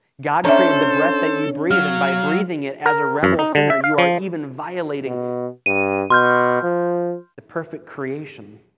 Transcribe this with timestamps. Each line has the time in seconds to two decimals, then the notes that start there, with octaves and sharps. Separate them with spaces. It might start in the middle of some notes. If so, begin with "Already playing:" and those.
0.45 C#4 D4 A4 C5 C#5 E5 A#5
1.71 F#3 F5 F6
2.86 A#4
3.23 F#2
3.39 D#4
3.55 D3
3.70 E5
3.84 F5
3.98 F3
5.06 B2
5.66 G2 D#7
6.10 B2 C6 F6 G6
6.63 F3